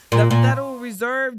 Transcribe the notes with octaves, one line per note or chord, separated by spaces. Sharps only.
A#2
A#2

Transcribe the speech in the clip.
the Federal Reserve